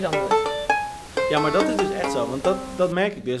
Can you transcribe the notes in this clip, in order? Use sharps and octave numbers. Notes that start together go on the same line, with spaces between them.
G3
A4
D5
G#5
C5
A3
D#4
G4
C#3
C4